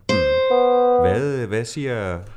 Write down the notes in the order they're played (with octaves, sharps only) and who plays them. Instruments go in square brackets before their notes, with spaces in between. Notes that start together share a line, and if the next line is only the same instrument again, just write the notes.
[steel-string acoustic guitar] C5
[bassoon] B3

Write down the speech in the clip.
Mm. Hvad, hvad siger